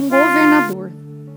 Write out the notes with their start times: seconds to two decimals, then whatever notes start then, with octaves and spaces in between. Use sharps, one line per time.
0.12 F4